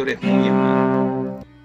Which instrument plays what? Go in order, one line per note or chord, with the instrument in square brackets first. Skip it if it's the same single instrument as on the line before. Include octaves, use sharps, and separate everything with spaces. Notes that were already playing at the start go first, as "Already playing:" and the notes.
[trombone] C3 [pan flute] G3